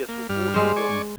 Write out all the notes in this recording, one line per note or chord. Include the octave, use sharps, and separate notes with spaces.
A#3
G2 G3 F6
G#3 C5
D5 G#5 C#6